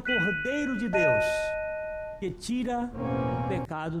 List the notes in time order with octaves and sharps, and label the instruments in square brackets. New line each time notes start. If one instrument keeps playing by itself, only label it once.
[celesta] F#6 B6 D#7 F#7
D#5 A5 F#6 A#6 D#7
[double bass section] A1 E2 B2 A#3 C4 C#4